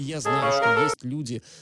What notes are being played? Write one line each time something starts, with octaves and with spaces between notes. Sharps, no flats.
C#3 G#3 G#4 A4
C#3
A#4
A4